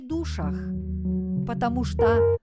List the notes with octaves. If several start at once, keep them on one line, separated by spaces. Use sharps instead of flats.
D#2
F#3
D#2
F#3
C#3
D#2
F#2 A#4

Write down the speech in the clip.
душах. потому что